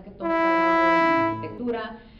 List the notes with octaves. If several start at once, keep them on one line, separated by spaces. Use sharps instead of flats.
E4